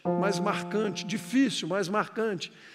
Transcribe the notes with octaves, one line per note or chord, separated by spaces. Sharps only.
F3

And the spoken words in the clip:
mas marcante, difícil, mas marcante.